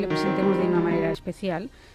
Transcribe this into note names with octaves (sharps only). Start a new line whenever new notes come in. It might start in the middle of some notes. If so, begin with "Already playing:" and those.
Already playing: F#3
D#3
C4
G3
G#3
F3
G3